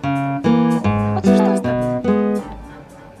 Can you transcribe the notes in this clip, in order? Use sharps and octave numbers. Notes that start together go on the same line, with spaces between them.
C#3
E3 A#3
G#2
G3 B3 E4
B2
G#3 B3